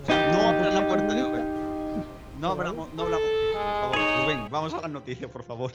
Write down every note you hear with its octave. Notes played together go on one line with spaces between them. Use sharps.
D#4 G4
A4
G#3
D#4 G#4 C#5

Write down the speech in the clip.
O sea, no abras la puerta de No hablamos, no hablamos de eso, por favor. Rubén, vamos a las noticias, por favor.